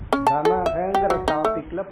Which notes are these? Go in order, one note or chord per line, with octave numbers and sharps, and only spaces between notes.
C#4
A5
A4
E5
G4
F#3
D#4
A3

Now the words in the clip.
தமகங்கிற டாபிக்ல